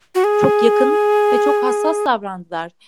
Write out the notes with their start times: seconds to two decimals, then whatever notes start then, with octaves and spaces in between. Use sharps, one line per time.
0.15 F#4
0.24 G#4